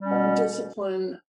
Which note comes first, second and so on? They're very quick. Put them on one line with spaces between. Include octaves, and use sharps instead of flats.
G3 C#4 B2